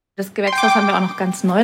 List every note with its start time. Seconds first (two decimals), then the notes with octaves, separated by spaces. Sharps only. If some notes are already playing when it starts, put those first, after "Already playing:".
0.47 C6
0.53 G5
0.58 D6
0.63 G5
0.68 D6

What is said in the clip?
Das Gewächshaus haben wir auch noch ganz neu.